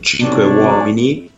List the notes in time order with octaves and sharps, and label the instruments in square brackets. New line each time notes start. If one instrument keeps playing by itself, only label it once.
[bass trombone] B1 [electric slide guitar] C3 [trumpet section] D4 C#5 D5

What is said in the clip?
cinque uomini